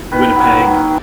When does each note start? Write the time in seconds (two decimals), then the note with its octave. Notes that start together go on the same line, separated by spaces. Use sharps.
0.12 D#3 B4
0.36 F#3 A#3
0.60 D#3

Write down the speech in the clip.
Winnipeg,